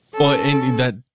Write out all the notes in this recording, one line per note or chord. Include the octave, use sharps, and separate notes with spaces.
C#4 A4